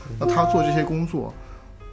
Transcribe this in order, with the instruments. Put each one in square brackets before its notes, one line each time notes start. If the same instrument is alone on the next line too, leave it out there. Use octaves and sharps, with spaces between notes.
[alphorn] F4